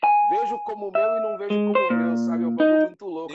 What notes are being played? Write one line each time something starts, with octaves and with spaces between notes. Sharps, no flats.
G#5
E5
G#3
C5
A#2
D#4